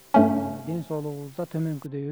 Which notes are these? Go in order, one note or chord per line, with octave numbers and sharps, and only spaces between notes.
G2 A3 C#4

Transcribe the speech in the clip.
э, ден соолугубузда төмөнкүдөй